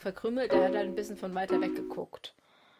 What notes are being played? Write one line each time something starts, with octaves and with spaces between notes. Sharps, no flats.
C4 F4 G#4 C#5
C4 D#4 F#4